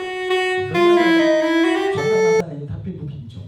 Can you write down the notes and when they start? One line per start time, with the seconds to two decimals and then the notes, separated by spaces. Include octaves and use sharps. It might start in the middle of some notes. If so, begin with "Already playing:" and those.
Already playing: F#4
0.30 F#4
0.75 F4
0.97 E4
1.19 D#4
1.42 E4
1.65 F#4
1.75 G4
1.97 A4